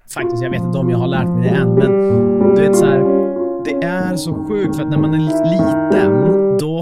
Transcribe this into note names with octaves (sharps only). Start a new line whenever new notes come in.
F4
F3
F4
F3
G3
G3
A#2
G3
F4
C#4
F4
C#4
D#3
D#3
D#3
D#3
E4
D#3
G3
G3